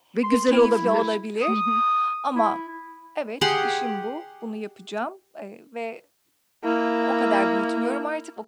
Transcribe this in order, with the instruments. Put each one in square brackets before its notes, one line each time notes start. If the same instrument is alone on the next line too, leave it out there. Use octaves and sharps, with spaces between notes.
[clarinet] C6
E4
D#6
E4
[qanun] G4 G#4 F#5 C6
[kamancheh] A#3 E4